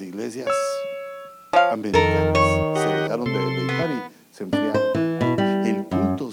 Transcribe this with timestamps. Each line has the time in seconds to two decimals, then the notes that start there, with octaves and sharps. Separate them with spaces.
0.47 C#5 E6
1.53 F3 C#5 F5
1.94 F2 D#3 A4 A#4
2.35 C#5
2.76 G4 D#5 F#5
3.26 C3 A4 C6
3.69 B3
4.53 D4
4.74 C5
4.95 E3
5.21 B2
5.38 G3
5.91 F#2